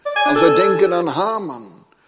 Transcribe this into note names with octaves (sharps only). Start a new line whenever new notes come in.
D5
G#5
D4
A4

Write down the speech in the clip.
als wij denken aan Haman,